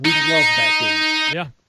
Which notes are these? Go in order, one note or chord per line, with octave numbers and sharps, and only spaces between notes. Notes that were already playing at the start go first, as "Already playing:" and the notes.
D#4